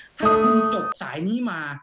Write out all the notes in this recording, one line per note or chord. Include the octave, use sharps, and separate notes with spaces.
A3 D#6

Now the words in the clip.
ถ้าคุณจบสายนี้มา